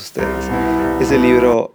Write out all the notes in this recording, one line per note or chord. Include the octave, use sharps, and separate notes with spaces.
C2
B2 B3 E4
C2
B2 B3 E4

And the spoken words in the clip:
ustedes ese libro